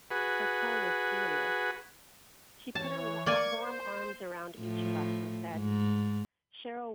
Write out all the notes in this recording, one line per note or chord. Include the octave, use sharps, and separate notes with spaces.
F#4 G#4 B4
E3 C#5 A5
A#3 D5 G#5 C#6 G#6
C5
A2 F3
G#2